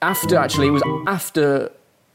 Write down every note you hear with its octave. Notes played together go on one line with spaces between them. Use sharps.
B5
G#2 E3
F#2 D#3 C6
D6
C#6
C3 D#3 B5